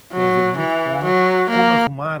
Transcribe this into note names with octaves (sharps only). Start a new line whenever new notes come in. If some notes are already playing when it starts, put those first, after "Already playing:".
F#3
E3
F#3
A#3